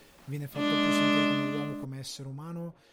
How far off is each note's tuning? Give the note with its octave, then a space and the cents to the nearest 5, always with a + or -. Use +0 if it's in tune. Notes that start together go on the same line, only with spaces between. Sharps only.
G#3 +15 D4 +0